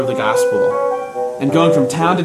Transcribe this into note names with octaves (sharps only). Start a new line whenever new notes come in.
C4
B4
C#4
G5
B2
G2
G#2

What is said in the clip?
of the gospel, and going from town to